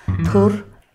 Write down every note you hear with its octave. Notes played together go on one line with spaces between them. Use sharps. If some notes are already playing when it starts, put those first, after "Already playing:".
F#2
G2
E3
F2
G#2